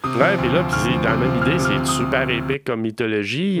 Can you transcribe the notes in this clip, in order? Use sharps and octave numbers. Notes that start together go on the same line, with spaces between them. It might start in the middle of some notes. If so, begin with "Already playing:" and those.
C3 D#6
F3
D2
F3
D2 F6
F3
C3
F3
D2 F6
C3
F6
C3
D#6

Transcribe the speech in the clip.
Ouais, puis là, puis c'est dans la même idée, c'est super épique comme mythologie.